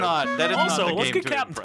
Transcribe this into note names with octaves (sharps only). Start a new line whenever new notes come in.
B3 C#5
D#5
E5
F#3 F5